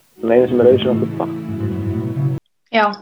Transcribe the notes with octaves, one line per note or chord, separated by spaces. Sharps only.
E2 D#3 G#3 D#4 F#4
B2
A2
G#2
A2 C#3 E3 A3 E4
G#2 B2 F#3 B3 E4
G#2
F#2
G#2
A2
B2
C#3